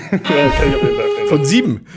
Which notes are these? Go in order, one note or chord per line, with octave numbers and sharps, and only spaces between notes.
D#4
G#4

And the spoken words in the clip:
ja, kann ich auf jeden Fall empfehlen. Von sieben?